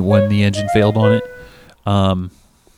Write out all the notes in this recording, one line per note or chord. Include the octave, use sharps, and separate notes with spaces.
C#5
D#5
F5
D#5
B4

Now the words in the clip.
when the engine failed on it. Um,